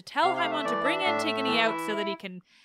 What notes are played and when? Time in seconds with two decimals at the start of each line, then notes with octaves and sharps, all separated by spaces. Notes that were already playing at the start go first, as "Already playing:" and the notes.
0.23 C3 F5
0.37 F5
0.43 A3
0.51 E5
0.64 E3 D5
0.84 D4 E5
1.05 A2 E5
1.26 A3
1.47 E3
1.67 E4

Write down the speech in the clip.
tell Haimon to bring Antigone out so that he can